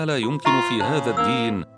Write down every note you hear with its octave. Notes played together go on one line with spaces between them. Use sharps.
F4
F4 E5 A#5 C#6
C#3 C5 A5
A#3 D4 E6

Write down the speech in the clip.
لا يمكن في هذا الدين